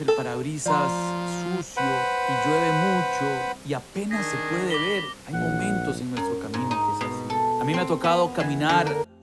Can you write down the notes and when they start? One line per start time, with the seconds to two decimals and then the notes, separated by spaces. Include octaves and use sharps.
0.08 A4
0.66 F3 D5 A#5 C6
1.77 B4 C5 F#5 B5
4.11 D#3 D4 G#4 A#6
4.70 B5 D6 A#6 G7
5.34 A#1 F#5
6.17 F#2
6.54 G#2
6.71 D#4
7.01 B2
7.30 A4
7.74 C4
8.04 B3
8.40 E3
8.69 D3
8.87 A#4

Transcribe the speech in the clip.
el parabrisas sucio y llueve mucho y apenas se puede ver. Hay momentos en nuestro camino que es así. A mí me ha tocado caminar